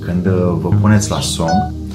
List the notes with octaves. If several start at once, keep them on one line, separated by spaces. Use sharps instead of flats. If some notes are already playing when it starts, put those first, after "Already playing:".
Already playing: G#2
G#2
G#2
C#2
F#5